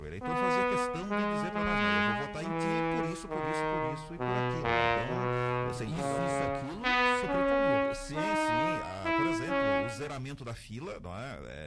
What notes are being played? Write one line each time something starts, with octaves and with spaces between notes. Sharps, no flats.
B3
G#3
G#3
E3
D#3
B2
A#2
B2
C#3
B3
C#4
D#4
E4
C#4